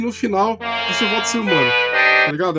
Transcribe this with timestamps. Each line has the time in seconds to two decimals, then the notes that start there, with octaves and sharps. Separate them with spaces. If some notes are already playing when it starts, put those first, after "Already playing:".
0.61 F#2 A#3
1.47 B2 B4
1.93 D4 D#4 G4 C5 D#5